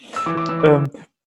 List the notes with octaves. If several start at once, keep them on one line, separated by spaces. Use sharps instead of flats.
E6
E3 D6
D6
E3 E6
D6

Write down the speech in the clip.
Ähm,